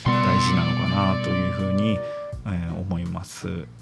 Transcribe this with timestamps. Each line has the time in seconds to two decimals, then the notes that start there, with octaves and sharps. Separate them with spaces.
0.06 B2 G3 B3 D5 C6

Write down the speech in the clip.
大事なのかなというふうにえー、思います。